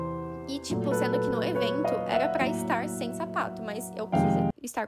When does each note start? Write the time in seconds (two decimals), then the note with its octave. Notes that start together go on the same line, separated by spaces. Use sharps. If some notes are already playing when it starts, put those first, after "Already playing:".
Already playing: E2 C3 E3 C5
0.70 A#2 F#3 A3
0.91 A4 B4
1.12 A4 B4
1.55 B4 C#5
1.85 D#5 F5
2.12 E5 F#5
2.41 A2 F#3 A#3
4.12 F2 C3 D#3 G#3 F5 G5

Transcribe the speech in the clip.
E, tipo, sendo que no evento era para estar sem sapato, mas eu quis estar